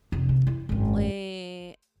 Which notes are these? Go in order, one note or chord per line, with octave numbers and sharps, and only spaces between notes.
F1
C3
E4
G#1 F#2